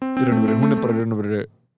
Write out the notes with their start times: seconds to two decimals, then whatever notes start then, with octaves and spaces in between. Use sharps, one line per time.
0.02 C4
0.17 C4
0.32 A3
0.48 A3
0.62 A3
0.78 A3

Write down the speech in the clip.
í raun og veru, hún er bara í raun og veru